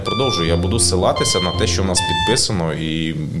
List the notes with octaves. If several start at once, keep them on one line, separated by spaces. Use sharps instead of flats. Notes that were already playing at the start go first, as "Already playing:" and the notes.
D6
F2
C6
F2
A5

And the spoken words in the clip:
продовжую, я буду силатися на те, що в нас підписано, і